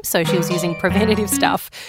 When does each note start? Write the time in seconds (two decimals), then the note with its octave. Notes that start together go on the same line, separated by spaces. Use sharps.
0.25 D#3 F#3 G3 B4
0.50 D5 D#5 C6
0.70 D7
0.89 F2 B2 F#3 A#6
1.15 C#6
1.32 C#4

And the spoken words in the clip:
So she was using preventative stuff